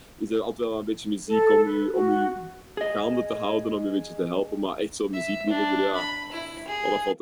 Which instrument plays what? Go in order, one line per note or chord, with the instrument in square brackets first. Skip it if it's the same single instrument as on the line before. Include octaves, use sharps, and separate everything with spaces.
[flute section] A4
B4
F#4
[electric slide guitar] G#4 D#5
[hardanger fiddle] E5
D4
B5
E4
G#4